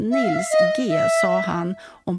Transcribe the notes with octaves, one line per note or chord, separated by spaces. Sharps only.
E5
F5
E5
D#5
E5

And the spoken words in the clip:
Nils G sa han om